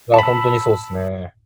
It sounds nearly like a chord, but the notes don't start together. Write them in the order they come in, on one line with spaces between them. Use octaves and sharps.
A5 B5 E6